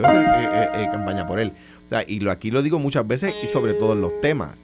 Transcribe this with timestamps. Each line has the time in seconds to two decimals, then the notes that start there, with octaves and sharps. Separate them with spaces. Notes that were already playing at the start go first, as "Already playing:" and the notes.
0.04 D#4 F5
3.27 G#3